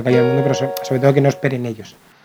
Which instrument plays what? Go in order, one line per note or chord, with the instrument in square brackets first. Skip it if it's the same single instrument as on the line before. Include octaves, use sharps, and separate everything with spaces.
[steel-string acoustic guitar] A#4 C#5 F#5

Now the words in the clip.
el cariño del mundo, pero so- sobre todo que no esperen ellos